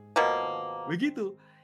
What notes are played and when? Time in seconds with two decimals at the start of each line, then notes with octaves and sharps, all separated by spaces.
0.16 B2 F3 A#3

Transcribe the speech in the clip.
Begitu.